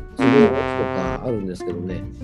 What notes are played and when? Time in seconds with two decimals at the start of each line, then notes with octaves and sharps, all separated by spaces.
0.19 A#2
0.51 C3